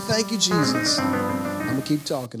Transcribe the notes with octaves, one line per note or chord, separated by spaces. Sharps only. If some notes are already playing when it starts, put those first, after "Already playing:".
Already playing: G3
G#3
D4
C4
D#4
D4
G2 F3 C4
B3
C4
D4
D#4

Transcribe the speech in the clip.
Thank you, Jesus. I'm going to keep talking.